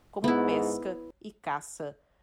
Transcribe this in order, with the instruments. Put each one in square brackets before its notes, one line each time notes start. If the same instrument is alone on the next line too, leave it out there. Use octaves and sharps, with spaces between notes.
[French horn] G#2 [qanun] B3 E4